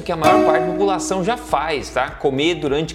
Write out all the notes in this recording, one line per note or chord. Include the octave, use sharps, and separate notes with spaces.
D#4 F#4